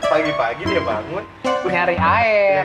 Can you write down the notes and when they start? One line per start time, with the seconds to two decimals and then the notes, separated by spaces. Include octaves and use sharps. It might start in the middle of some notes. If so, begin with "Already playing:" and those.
0.02 D5 E5 G#6
0.25 C#6
0.64 F#2 E4 C6
1.44 C4 C5 D5 F#5
1.98 F#2